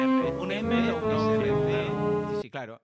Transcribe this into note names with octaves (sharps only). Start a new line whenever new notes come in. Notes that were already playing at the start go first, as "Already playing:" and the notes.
Already playing: C4
C#2 C#3 E3
F2 C#3 E3 A#3
A1 G2 D3 A3
C#2 C3 D#3 G#3
F2 D3 G#3